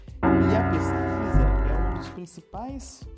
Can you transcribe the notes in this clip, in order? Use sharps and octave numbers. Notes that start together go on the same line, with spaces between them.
C2 F#2
G1